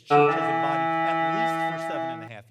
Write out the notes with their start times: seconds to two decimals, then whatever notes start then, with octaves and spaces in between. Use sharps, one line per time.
0.10 D3
0.28 E3
1.71 E3
1.94 E3